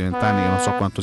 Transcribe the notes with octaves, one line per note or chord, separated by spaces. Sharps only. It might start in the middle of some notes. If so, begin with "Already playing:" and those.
B3